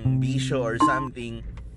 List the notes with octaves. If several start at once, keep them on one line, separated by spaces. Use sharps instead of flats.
C3
D#4 C6